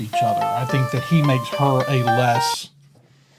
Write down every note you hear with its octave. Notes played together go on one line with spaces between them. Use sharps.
F4
A4
D5
D5
C6
D5
D5
G5
A#4